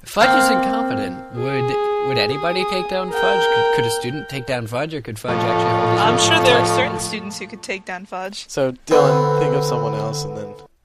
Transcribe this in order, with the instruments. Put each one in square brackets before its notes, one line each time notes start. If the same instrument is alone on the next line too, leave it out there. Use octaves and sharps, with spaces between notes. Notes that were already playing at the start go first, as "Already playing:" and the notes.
[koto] A#3 C4
[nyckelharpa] G#4
G#4 D#6
A#4 G5
[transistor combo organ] F2 A2
[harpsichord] D3 E3 B3 C4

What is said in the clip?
Fudge is incompetent. Would would anybody take down Fudge? Could, could a student take down Fudge, or could Fudge actually hold his own? I'm sure in a there are certain students who could take down Fudge. So, Dylan, think of someone else, and then.